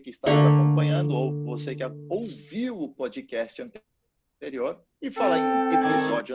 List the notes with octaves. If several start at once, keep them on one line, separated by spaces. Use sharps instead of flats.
D3 A3 A#3
C4 A4 G5
D#3 D5 G#6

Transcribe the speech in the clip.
que está nos acompanhando ou você que ouviu o podcast anterior e falar em episódio